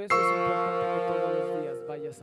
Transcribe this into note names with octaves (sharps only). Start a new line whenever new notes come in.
F3 A#4 C#6 E6 C7